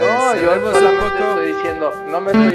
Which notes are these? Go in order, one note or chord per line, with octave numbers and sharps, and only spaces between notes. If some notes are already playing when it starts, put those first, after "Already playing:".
Already playing: B4
G4
A3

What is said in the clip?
No, yo solamente poco. estoy diciendo, no me estoy